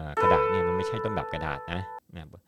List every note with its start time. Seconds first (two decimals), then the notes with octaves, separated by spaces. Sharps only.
0.17 A4 B4